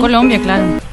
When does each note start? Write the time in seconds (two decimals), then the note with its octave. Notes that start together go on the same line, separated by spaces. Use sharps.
0.22 G#3 B3
0.56 D#4